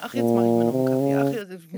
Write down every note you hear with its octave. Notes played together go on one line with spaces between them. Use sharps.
A#2
C3
C#3